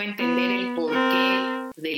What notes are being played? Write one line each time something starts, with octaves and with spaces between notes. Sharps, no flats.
B3
C4 A#4